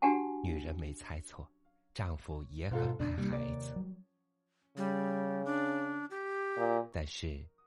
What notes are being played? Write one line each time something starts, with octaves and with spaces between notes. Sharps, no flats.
D4 F#4 G4 F#5 G#5 A5
G#2 B2 F4 A4
E2 A#2 C#3 D4
C3 G3 A#3 C4 D4
D#2 D5
F#3 G3
C#3 G3
D4
G4
A#2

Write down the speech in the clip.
女人没猜错，丈夫也很爱孩子。但是，